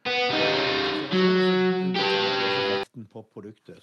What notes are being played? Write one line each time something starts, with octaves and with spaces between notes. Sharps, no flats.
B3
G3 D#4
F#3
G4 B4